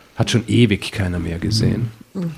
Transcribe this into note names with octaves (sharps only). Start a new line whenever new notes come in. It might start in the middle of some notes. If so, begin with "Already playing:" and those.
D#4
A2
C3